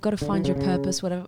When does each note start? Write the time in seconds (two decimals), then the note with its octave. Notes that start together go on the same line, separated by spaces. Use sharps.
0.22 D3
0.33 E3
0.44 C#3
0.56 C#3